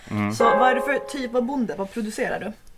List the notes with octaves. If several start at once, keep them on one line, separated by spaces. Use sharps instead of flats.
G#4 C5 C#5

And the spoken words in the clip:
Mm. Så vad är det för typ av bonde? Vad producerar du?